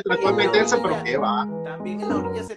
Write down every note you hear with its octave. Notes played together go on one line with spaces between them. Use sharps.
A#4
A#2 G#4
A#4
A#3 G#4
A#4
E2
G#3
E3
G#3
G#4
F#2 A#4
A#4